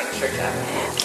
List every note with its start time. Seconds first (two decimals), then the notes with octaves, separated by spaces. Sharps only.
0.12 E2 G#3
0.33 B2
0.53 B2 C#4
0.73 E2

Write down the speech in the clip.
and Church Avenue.